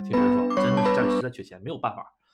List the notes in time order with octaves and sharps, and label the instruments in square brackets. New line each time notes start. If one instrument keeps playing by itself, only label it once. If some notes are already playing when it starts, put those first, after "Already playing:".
Already playing: [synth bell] G3
B3 D4 B4 B5
D6
G3 C#5 C#6
A5
B4 B5
B3 D4